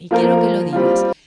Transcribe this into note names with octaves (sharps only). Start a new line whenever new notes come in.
F3 A#3 F4 A#4
G3 C4 F4